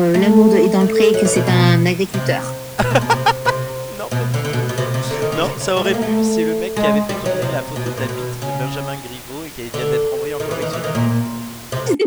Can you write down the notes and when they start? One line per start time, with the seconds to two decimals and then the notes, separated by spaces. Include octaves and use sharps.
0.14 A3
0.81 A3
1.14 F#3
1.25 E3
1.36 B2
1.47 B2
2.14 C3
2.79 B2
2.91 C3
3.01 B2
3.12 C3
3.45 C3
4.11 B2
4.34 D3
4.45 D3
4.53 B2
4.69 B2
4.78 C3
4.94 C3
5.11 D3
5.22 D#3
5.32 D3
5.44 C3
5.60 C#3
5.77 G3
5.85 A3
5.94 A#3
6.02 A3
6.76 G#3
7.09 G3
7.26 F#3
7.42 C3
7.76 B2
7.86 B2
7.97 A#2
8.09 B2
8.42 C#3
9.74 D3
10.40 D#3
10.51 E3
10.62 D#3
10.73 E3
10.84 D#3
10.95 A#2
11.72 C3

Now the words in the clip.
l'amour et dans le pré, que c'est un agriculteur. Non, pas du tout. Non, ça aurait pu. C'est le mec qui avait fait tourner la photo de la bite de Benjamin Griveaux et qui vient d'être envoyé en correctionnel. C'était